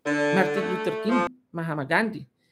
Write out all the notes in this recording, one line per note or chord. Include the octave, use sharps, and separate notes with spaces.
D3
A3
F3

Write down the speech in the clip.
Martin Luther King, Mahatma Gandhi,